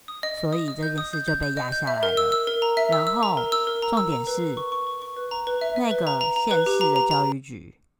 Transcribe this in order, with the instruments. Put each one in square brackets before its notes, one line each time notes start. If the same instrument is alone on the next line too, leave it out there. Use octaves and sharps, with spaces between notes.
[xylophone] D#6
D#5
D#5
D#6
D#5
G6
D#6
G6
G6
G6
D#5
G6
E5
A#4
E6
E6
A#4
A#5
E5
E6
E6
A#5
A#4
E6
A#4
A#5
E6
A#5
B4
B4
C#6
C#6
C#6
C#6
B4
A#5
B4
E5
E5
B4
A#5
A#5
A#5
B4
G4
A#5
A#5
A#5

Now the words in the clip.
所以这件事就被压下来了。然后重点是，那个县市的教育局，